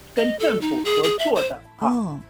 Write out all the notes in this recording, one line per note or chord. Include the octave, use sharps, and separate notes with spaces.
D#5
A4
D#4
G#4
G#4
E5
C5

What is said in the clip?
跟政府合作的啊，oh.